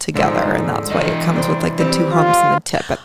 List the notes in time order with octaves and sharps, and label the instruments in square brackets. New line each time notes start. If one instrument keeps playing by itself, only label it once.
[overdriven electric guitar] G#2 [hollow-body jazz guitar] D3 F3
[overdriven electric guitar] E3 D#5
[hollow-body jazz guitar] C2 D4 C5
G3 C4
[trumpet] F4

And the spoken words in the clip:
together, and that's why it comes with like the two humps and the tip at